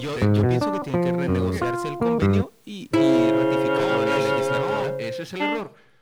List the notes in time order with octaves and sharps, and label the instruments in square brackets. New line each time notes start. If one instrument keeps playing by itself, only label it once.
[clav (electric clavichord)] G#2
B2
D4
F3
F#2
F4
A#3
G2
[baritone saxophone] C#3 [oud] E4 [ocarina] C5
[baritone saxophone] D4